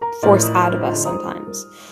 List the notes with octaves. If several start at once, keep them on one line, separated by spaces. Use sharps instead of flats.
A1 A2 F3 A#4 D5
D3